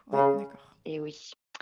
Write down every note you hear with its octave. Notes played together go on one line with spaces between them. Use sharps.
C#3